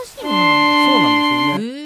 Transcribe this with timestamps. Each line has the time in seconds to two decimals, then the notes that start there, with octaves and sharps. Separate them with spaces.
0.24 D4 C6